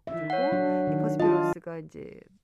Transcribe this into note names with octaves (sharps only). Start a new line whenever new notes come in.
E5
C#5 F#5
F#3 D4
D#3
F4 D#5 A5